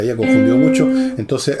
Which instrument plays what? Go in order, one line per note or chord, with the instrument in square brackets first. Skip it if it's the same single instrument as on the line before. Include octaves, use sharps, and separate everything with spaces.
[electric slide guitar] C4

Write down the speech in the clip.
había confundido mucho, entonces